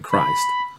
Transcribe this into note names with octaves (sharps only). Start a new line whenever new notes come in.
B5